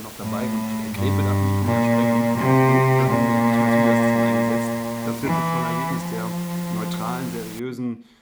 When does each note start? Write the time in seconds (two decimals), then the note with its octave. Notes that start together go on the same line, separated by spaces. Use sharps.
0.21 A2
0.94 G2
1.66 A#2
2.37 C3
3.09 A#2
5.24 E3
5.96 F3